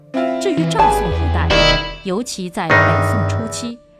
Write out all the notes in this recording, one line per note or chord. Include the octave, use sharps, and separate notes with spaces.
C4 E4 F4
E3
G#1 C#3 G4 G#4 B4 A5
E2
E1 D#3 G3 A#3 D#4 E4
E2 G2 D#3 E3 D4 D#4